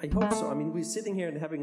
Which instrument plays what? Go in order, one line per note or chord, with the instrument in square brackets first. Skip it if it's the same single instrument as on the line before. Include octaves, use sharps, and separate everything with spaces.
[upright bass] F#3
G#3
A3